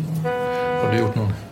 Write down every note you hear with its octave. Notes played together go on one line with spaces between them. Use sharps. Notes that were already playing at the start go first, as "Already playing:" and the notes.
B3